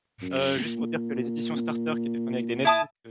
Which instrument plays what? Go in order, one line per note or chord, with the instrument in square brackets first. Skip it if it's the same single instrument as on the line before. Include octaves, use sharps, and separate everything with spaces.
[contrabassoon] F#2
A#2
[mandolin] E4 A5 D#6